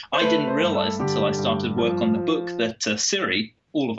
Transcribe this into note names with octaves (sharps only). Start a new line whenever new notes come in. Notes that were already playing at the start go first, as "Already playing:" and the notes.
C5
A3 B4
B4
C5
G2
A4
D3 G4
G2
F3
F3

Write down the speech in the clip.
I didn't realize until I started work on the book that uh, Siri, all of